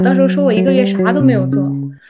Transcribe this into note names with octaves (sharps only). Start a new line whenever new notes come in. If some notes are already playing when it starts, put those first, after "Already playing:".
Already playing: F#3
F#3
F#3
G3
F#3
C3
C#3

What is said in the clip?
到时候说我一个月啥都没有做，